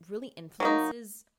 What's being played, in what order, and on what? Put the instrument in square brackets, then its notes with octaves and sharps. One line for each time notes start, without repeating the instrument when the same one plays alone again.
[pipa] F#3 A#3 D#4